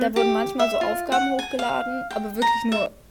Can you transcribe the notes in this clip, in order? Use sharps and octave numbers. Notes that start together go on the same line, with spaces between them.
G4
E5
F4
F#5
G#5
F5
G5
A#5
E5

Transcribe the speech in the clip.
Da wurden manchmal so Aufgaben hochgeladen, aber wirklich nur,